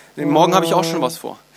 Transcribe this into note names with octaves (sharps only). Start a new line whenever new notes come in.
E3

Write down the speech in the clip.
nee, morgen habe ich auch schon was vor.